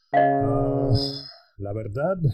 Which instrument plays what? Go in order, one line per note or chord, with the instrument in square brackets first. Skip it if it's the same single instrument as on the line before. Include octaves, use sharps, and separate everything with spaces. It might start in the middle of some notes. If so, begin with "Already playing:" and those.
[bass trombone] C#3 [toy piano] D#5 F5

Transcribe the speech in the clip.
Uh, la verdad,